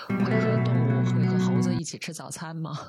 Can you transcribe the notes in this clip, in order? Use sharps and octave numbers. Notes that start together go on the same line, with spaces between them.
B2 G3
G3
F#3
A3
B2 A3
B2
B2
F#3
F#3
F#3
B2
B2